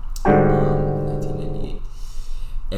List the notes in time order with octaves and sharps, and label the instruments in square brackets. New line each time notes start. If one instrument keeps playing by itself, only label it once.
[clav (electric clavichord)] G#2 D3 G3 F#4 G5